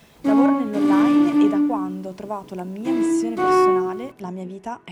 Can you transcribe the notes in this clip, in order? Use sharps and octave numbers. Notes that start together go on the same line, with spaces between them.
C#4
D4
E4
F#4